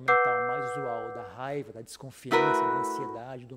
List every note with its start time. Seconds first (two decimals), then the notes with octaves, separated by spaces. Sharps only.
0.08 B4 F#5 D6 E6 G6 C7
2.31 A3 E4 F#4 A#4 B4